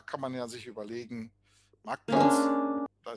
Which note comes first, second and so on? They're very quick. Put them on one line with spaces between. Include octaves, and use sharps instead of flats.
A#3 C#4 G#3 D4